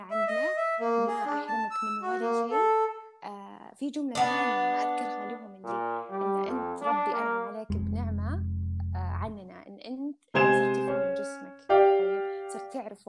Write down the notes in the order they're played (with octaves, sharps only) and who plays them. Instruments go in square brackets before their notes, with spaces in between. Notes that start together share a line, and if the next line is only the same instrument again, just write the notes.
[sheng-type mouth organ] E5
D#5
E5
A#3
G#4
D4
A5
E6
F#4
A#3
A4
[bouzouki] B3 D4
[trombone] A#2
G3
F2
D4
A#3
[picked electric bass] F1 G#3
[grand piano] C3 G#3 C5 G#5 G#6 E7
C#4
G4 D5 F5 G5